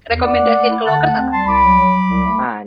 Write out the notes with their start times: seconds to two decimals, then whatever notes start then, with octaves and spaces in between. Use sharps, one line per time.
0.09 E2
0.24 E4 D5 F#5
0.40 A3
0.54 A3
0.70 E4
0.85 D3 F#5 A5
1.01 D2 F#5 A5
1.16 C4
1.31 G3 A5 C6
1.46 C2 B5 D6
1.62 F#3
1.78 F#3
1.92 F#3
2.08 C2
2.24 A3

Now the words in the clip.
rekomendasiin ke lokers apa? nah